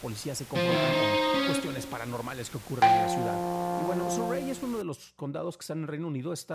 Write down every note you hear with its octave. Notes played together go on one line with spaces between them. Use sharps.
F3 C5
D#3 E4
D#4
C#4
F3 G5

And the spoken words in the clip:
policía se confrontan con cuestiones paranormales que ocurren en la ciudad. Y bueno, Surrey es uno de los condados que están en el Reino Unido, está